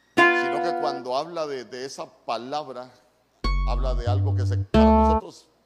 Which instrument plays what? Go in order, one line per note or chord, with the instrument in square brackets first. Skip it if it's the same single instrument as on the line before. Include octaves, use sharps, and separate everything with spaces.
[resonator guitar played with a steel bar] B3 F4 F5
[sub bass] F#1 [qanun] C#6
[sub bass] G2
[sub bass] C#2 [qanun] A3